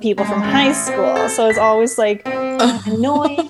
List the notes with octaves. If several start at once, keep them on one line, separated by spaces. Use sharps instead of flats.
G#3
A1
C4
A4
B6
C4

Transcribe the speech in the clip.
people from high school. So it's always like, annoying